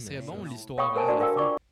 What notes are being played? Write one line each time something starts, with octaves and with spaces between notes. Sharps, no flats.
C#5 F5 G5 B5 C#6 D#6
A#4 C5 G#5 A5
D4 F#4 D5 A5
A#4 F5 G5 E6
F4 D5 C#6 D6